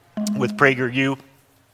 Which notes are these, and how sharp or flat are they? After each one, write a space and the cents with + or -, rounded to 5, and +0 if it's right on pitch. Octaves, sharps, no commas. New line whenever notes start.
G#3 +15